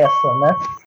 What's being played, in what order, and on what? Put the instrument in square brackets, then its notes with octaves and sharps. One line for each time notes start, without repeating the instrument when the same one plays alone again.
[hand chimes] C#6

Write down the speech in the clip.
essa, né?